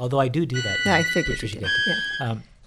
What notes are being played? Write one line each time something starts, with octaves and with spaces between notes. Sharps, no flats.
F#6 B6
G6 G#6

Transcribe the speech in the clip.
Although I do do that. Yeah, I figured which we should did. get to. Yeah. Um,